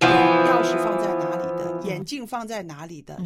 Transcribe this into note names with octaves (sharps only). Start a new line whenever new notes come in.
E3 F3 B3